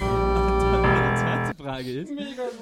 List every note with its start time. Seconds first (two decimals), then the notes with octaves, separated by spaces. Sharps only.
0.01 A#1 G3
0.84 E1